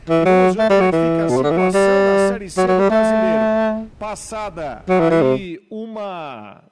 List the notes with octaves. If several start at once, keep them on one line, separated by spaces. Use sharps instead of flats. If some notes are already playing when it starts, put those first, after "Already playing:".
E3
F#3
A3
G3
F#3
E3
B2
C3
D3
E3
F#3
G3
F#3
F#3
G3
A3
F#3
E3
E3
C3